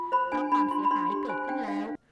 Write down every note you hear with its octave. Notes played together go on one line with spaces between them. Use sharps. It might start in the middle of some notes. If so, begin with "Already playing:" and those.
Already playing: F4
C5 B5
D4 G#5
D4 B5
F4 C6
B5
D4 C6
G4
C5 G#5
D4 G5
D4 F5